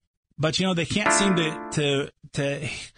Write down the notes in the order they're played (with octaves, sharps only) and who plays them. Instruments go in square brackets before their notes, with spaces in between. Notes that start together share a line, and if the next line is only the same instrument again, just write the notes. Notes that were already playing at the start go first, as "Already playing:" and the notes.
[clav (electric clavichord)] A3 D4 E4 F4